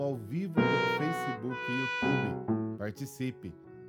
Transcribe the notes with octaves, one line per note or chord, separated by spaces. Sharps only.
B1 C3 A#4
F#4
B4
C2 F#4 G#4
A2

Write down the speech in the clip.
ao vivo pelo Facebook e YouTube. Participe!